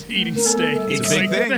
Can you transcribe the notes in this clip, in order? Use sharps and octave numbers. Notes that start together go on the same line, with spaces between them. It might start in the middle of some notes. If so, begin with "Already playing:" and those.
Already playing: A#4
A3
A#4
B3 A4
G3
G3
B4